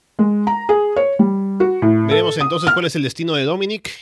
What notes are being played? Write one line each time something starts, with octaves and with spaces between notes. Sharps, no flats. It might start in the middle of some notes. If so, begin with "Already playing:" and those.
G#3
A#5
G#4
C#5
G3
F#4
A2
A4
D#6
F6